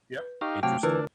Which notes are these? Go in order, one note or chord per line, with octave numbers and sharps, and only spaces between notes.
B4
D#4 G4 F5 C#6
C3 F#3 A3 F5 G5 A5 D6
D3 E3 D4 F4 A#4